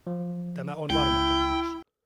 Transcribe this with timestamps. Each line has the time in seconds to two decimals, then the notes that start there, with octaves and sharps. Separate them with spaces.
0.07 F3
0.90 C#2 E4 G5